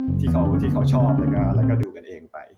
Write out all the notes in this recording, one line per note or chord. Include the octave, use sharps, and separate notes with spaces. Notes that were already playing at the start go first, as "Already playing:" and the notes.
Already playing: C4
F#1
E2 B3
C4
F#1 D4
C#4
D2 B3
C#3
B3
C#3 C4
C#4
D2 D4
C#4
B1 C4
A#2
C4